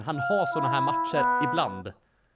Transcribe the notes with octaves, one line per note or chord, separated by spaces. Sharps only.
F5
E4
B3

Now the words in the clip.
Han har såna här matcher ibland.